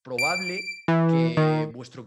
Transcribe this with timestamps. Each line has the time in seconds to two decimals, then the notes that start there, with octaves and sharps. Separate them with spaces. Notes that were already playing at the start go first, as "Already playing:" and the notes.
0.18 D7
0.88 E3
1.37 D#3